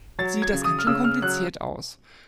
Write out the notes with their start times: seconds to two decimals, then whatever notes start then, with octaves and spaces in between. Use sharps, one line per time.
0.19 F#3 A6
0.42 G#6
0.53 C#3
0.64 D#6
0.79 F6
0.87 C#3 E6
1.04 F6
1.22 F#3 F#6